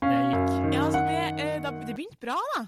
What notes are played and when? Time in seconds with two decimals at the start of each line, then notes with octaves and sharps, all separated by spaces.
0.02 C#4 F5
0.33 F#2
0.64 D#3
0.94 F#5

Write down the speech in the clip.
Det gikk. Ja, så det, eh, det begynte bra, da.